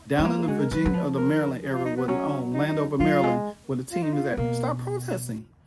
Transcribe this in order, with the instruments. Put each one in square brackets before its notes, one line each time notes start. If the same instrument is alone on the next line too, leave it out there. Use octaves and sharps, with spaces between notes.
[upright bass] G#3 [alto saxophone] C#4
[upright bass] A#3 [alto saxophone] B3
[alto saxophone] G#3
F4
[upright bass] G#3 [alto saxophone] F#4
[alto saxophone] A#4
[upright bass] F#3 [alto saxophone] B4
[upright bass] F#3
F3
[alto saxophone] A#4
G#4
F4
D#4
B3
[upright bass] F#3 [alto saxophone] C#4
[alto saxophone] D#4
[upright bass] F#3 [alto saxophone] F4
[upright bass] G#3
[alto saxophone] F4
D#4
F4
B3
[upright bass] B2 [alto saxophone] A#3